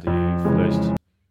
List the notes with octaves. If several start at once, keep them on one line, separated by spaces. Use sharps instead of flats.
F2
C#3 E3 G#3